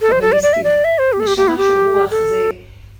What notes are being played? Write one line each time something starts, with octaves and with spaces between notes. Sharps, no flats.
A4
C5
A4
D5
D5
E5
D5
E5
C5
G4
A4
G4
G4
E4
G4
A4